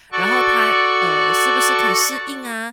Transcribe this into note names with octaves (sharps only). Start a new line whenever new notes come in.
F#4 A4 D5 C#6